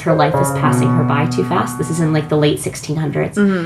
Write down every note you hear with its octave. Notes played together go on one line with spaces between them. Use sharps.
C5
C#3
B2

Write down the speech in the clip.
her life is passing her by too fast. This is in like the late 1600s.